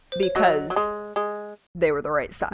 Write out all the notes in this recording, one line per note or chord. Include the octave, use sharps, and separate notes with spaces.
C5
C#5
F#3 D#5
F#3
G#3
G#3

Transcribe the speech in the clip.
because they were the right size.